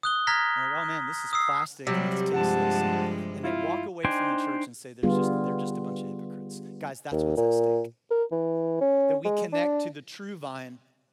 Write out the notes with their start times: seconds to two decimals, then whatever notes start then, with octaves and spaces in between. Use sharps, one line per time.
0.03 D#6 F#6 G7
0.27 A#5 F6 G#6 A#6 B6
1.33 D#6 E6 C7
1.87 C3 F#3 G3
2.33 G2 F3 G#3 F#5 A5
3.44 E4 F4
4.05 D4 D#4 C5 G5 G#5
5.03 D3 G3 B3 F4 G#4
7.12 D#2
7.37 A#2
8.11 A#4
8.32 E3
8.81 C#4
9.25 G#3
9.53 D4